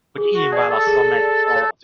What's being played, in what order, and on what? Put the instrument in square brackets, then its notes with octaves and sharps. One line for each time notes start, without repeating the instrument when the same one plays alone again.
[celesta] G#4
[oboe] F#4
[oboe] G#4 [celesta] D5 A5
[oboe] A4
[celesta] G#4
D5 A5
C#5